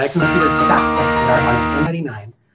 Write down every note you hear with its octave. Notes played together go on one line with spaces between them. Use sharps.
D#2 D#3 A#3 F6
D#6
D#2 D#3 A#3 D#6
D6
D#2 D#3 A#3 A#5
A#5
D#2 D#3 A#3